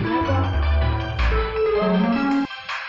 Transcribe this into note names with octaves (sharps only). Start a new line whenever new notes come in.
E4
F#2
D2
A2
A#1
A4
G#4
F#3
A#3
C#4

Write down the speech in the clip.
Never. Ähm,